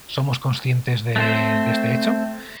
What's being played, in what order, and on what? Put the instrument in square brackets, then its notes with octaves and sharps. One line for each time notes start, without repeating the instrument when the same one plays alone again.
[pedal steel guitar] A3 C4 C5